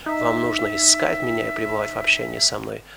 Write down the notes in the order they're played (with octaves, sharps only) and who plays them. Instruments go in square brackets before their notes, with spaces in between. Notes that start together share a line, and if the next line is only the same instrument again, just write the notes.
[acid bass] D#4 [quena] E5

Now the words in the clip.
Вам нужно искать меня и пребывать в общении со мной.